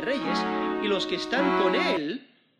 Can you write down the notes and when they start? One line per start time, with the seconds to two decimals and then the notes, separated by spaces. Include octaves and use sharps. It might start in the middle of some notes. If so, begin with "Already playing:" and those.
Already playing: D#4 F#4
0.21 F#3 A3 C#4
1.35 F#3 C#4 E4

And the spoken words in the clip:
reyes, y los que están con Él